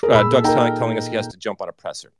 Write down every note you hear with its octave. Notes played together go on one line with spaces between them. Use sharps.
G#4 A#4
A#2 B5 E6
A4
D#4 A#4 G5 A#5